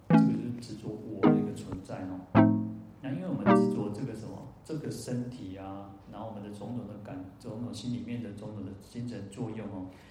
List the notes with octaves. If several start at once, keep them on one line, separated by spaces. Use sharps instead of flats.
E3 A3 C#4
D#3 G#3 B3 D#4 G#4
A2 F3 A3 C4 D#4
B2 G3 A#3 D#4 G4